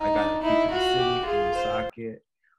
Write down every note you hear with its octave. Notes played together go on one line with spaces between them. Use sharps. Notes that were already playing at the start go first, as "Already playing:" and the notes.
Already playing: D#4
D4
D#4 E4
F4 F#4
G4
F4 G#4
C5